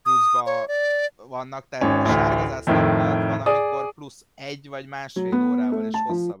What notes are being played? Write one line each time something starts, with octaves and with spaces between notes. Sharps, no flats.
D#6
C#5
D5
G#1 C#4
A1 D2
F2 A2 D#3
G#4 D5 D#6
F#3
B3
A3
A5
F3